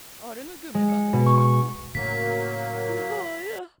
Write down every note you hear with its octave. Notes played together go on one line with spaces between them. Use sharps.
G#3
C#7
B2
C#6
C#6
A2 C#3 F#3 A#3 B6